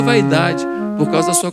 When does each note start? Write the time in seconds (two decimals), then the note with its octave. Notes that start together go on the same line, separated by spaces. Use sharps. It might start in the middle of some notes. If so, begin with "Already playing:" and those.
Already playing: C#3
0.16 C#4
0.46 F4
0.75 G#3
1.05 F4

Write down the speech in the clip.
vaidade, por causa da sua